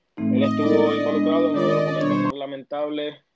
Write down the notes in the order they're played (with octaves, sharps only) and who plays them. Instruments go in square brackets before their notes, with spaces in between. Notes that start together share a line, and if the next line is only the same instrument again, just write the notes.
[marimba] A2 E3 A3 C4 D#4
[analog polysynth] D#5
D#5
[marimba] G#3 B3 E4 A4 [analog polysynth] D5
[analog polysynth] D#5
[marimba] G#3 B3 D4
[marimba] D#3 G#3 C#4 F4 A#4 [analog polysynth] D5
[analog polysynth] D#5
D5
[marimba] B2 G3 B3 D4 [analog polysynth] C#5
[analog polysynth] C5